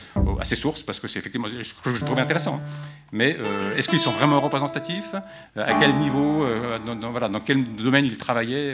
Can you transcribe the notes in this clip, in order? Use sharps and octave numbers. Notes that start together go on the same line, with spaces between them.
A1 D2 G#2 G3
D3
A4
E4
D2 G#3 A3 D4 G5 C#6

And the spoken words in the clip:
à ces sources, parce que c'est effectivement ce que je trouvais intéressant. Hein. Mais euh, est-ce qu'ils sont vraiment représentatifs? À quel niveau? Euh, dans, dans quel domaine ils travaillaient?